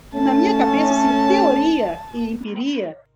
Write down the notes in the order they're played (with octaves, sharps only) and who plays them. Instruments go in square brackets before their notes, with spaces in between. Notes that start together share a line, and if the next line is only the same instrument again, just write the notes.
[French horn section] A3 C#4 [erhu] A5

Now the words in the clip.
na minha cabeça, assim, teoria e empiria